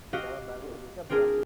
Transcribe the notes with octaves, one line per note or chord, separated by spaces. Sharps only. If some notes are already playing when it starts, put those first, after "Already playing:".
F#4 G4 D#5 F5
C4 D4 F4 G#4 A#4